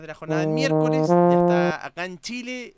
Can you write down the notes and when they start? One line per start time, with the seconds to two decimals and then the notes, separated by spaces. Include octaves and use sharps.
0.28 D#3
0.68 D#3
1.07 F3